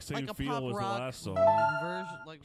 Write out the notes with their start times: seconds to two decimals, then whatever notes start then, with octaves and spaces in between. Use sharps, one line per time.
1.36 E5
1.47 A5
1.58 F6
1.69 F6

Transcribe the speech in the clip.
"Same like a Feel" as the last song. version. Like